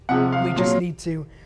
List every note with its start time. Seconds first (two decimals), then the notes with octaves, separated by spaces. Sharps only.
0.09 C3 F3 G#3 F#5
0.32 F5
0.56 A#2 F#3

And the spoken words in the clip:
We just need to